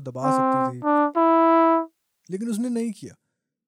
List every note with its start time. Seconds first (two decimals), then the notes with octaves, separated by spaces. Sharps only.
0.23 C4
0.84 D4
1.16 E4